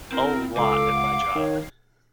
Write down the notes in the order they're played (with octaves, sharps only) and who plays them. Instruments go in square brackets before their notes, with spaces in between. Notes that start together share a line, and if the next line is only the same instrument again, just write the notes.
[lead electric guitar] C4 [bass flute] E4 [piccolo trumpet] A#4
[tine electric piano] C#2 [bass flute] A4 [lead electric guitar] F5 [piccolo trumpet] D6
[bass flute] F#5
[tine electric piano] D#3 [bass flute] C#5